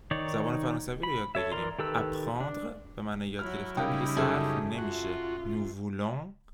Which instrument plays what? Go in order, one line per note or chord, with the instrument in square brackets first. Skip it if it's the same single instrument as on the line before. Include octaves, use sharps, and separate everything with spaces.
[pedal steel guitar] D#3 D#4 C#5 D5
B5
A4 C#5 E5
E3 A#4 D5 A#5 C6
D#3 G4 A4 B4 E6
D4
[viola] F#3 E4 [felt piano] F6
[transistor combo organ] C#3 G3 D#4 [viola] E4 [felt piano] A#4 F5 G5
[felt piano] F#2 E5 C#6 [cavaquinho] G#4 A4
[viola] F4 [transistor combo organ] F#4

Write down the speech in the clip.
زبان فرانسوی رو یاد بگیریم. apprendre به معنی یاد گرفتن دیگه صرف نمیشه. Nous voulons